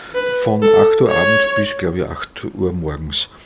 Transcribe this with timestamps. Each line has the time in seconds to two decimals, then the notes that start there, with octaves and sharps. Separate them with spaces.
0.15 B4
0.62 A4
1.09 C#5